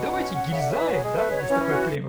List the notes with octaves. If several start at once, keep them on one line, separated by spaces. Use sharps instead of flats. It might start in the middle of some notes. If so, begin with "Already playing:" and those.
Already playing: B2 F#5
C#4
F#5
C#3 E5
D3
C#3 B4
E3
F#3 G#4
G#3
B4
A3
G#3 C#5
F#3
E3 C#4
E3
F#4